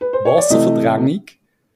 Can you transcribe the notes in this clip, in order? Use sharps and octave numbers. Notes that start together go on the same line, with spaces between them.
B4
C5
C#5
D5
C3 E3 A3 D#5